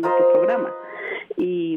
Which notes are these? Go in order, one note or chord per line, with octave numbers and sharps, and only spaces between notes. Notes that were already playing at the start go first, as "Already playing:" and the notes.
F4 A#4 C5 D#5
B4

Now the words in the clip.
nuestro programa. Y